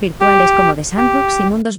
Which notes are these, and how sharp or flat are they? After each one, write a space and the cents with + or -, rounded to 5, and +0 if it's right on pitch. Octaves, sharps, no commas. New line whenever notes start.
G4 +0
G4 -5